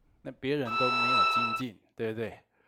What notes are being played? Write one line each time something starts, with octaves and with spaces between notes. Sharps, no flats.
E6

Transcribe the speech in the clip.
那别人都没有精进，对不对？